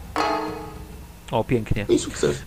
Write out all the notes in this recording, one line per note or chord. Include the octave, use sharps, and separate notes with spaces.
D#3 A3 G#4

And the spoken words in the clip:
O, pięknie. I sukces.